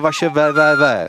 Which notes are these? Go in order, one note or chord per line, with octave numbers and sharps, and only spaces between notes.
D#6
G5
F6
D#6
F6